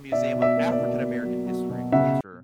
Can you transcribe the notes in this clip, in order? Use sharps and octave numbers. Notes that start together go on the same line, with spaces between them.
B2 D5 E5
B2
D5 E5
A#3
D5 E5
B2
B2
F#3
F#3
B2
C#3 E5 F#5